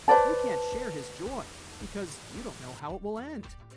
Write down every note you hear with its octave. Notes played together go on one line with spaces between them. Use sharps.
B4 C5 D5 A5